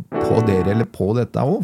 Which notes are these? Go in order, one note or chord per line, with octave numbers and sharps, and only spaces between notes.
C3 E3 A3 D4 F#4